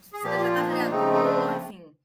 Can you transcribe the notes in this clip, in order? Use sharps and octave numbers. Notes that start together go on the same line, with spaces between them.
G#4
A#2 F3 A#3 G4
F4
D4
D#4
D4
C#3 F3 A3 C4 D#4
D#4
D4